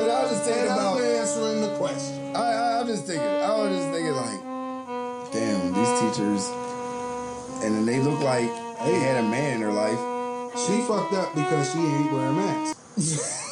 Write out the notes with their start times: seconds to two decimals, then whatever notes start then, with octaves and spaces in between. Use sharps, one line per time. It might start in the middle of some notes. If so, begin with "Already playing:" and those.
Already playing: D4
0.97 D4
1.83 C#4
3.14 D4
3.57 C#4
4.00 C4
4.44 C4
4.87 B3
5.30 C#4
5.73 B3
6.17 B3
7.46 C4
7.91 A#3
8.77 A#3
9.64 B3
10.50 B3
10.93 E4
11.36 F#4
11.80 D#4